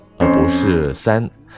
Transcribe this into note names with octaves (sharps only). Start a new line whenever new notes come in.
F2 C#4 C5